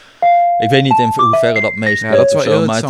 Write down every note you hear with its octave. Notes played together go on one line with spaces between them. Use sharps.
F5
A5
D6
E5
C7
A#6
C#5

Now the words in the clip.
Ik weet niet in hoeverre dat meespeelt Ja, dat is of wel zo, maar het